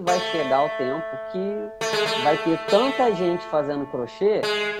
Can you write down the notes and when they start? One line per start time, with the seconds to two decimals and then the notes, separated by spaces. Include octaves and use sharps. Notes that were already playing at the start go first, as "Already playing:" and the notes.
0.07 A3
1.81 A3
1.93 G#3
2.06 A3
2.68 A3
4.43 G#3